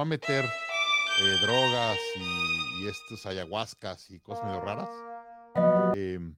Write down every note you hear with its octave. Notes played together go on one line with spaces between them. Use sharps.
E5
D6
G6
A#5
A#4
D#6
A#3
F3 F#3 A#3 B3 D#5 F5
G4